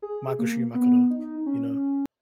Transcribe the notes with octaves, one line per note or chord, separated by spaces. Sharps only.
G#4
A#3
B3
D#4
C#4